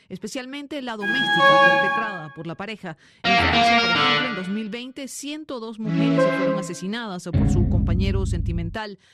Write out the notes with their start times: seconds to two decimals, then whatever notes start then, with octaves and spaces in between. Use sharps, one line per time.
1.05 G#5
1.39 C#5
3.25 A#3
3.38 E2
3.53 A#3
3.78 A#4
3.95 D3
5.83 E3 C#4 E4
6.17 C5
7.34 D1 G1 G#2 C#3